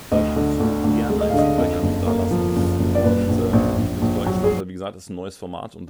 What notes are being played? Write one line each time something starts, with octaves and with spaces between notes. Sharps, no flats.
D2 D#5
D3
D2
D2
G#3
D#5
D3 F5
D#5
F2 D#5
F#1
A#3
F3
F#1
F#1
D5
A#2 B4
A#1
A#1
A#1
A#1
F#3
G#4